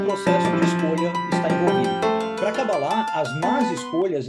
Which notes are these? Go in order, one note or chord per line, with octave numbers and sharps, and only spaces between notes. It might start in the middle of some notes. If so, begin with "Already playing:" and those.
Already playing: G3
B5
F3 A5
F3 D5
E3
F3 E4
E4
B5
B5
F3 G4
F3 G4
G3 G5
G5
A3 C5
F5
B4
F4
D5
A5
F5
F5
B3 A5
B4
C6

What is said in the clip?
processo de escolha está envolvido. Para Kabbalah, as más escolhas